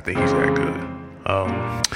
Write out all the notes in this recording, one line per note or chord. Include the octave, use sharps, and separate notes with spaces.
F2 C#3 E3 G#3 C4
A#2 G3 A#3 D4